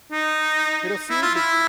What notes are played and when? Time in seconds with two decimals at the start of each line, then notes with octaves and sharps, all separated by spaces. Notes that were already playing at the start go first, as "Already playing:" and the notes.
0.12 D#4
1.10 E4
1.22 F4
1.35 E4